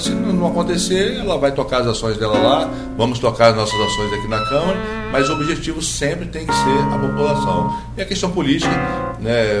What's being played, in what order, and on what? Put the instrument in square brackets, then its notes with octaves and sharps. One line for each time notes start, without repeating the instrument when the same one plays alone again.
[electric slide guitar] F#3 A3 C#4
[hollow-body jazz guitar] C4 D4 F4 F#4 C#5
[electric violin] B5
E6
A3
E6
[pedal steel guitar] C#3 G#3 [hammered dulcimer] A#4
[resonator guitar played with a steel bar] G#2 C#3 F3 F#3 B3 C4